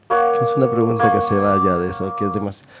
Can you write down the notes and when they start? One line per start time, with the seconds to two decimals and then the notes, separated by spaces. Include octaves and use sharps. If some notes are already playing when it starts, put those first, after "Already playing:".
0.10 A#3 C#5 F#5
0.99 A#3 C#6